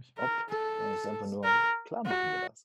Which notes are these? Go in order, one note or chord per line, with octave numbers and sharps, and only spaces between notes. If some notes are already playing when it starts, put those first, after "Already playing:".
A#4
A4
A#4
F#4